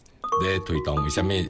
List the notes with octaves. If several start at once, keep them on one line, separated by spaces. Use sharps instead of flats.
D#6
A#4 C#6
D#4
F#4
D#4 D#6
D#4